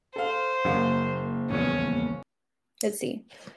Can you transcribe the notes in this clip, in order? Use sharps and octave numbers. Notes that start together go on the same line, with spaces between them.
A4 C5 F5
F#1 F#2 A#3 F5
D#1 A#1 E2 C#4